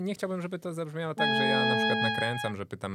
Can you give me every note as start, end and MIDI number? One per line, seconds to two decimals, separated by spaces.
1.18 2.16 57
1.18 2.50 80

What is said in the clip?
nie chciałbym, żeby to zabrzmiało tak, że ja na przykład nakręcam, że pytam